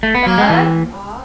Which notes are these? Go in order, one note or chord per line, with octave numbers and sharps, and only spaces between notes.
A3
B3
F#3
G#3
E3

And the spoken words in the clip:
but